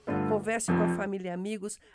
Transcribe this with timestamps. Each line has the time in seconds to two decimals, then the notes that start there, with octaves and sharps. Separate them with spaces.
0.07 G2 D3 A3 F4 A4
0.68 F1 F2 F3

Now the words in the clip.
converse com a família e amigos,